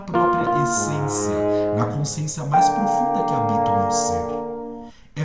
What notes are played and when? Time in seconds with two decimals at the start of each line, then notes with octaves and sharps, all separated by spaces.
0.14 A#3 F4
0.47 F4
0.77 G#2
2.54 D3 A#3 G5